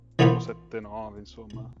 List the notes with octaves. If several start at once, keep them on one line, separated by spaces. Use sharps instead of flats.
E3 A#3 B3 E4 F4 C5